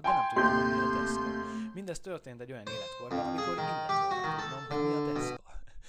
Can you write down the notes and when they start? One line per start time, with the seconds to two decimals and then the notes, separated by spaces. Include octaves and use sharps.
0.04 G5 G#5 C6
0.36 D#2 C3 A3 C6 G6
2.67 C5
3.11 F2
3.38 G#4
3.58 D#3
3.89 G4
4.11 F#4
4.24 D#3
4.39 A4
4.71 D3
5.16 B2